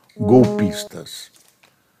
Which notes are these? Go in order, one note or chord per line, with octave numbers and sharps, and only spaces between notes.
G#3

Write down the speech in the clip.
golpistas.